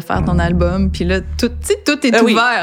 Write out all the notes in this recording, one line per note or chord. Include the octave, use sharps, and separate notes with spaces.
D1 D#2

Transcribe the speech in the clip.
faire ton album, puis là, tout, tu sais, tout est Euh, oui. ouvert.